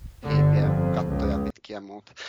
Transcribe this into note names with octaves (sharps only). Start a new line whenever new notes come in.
G1 D3
F2
C#2